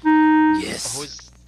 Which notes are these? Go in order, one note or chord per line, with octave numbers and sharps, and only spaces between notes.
D#4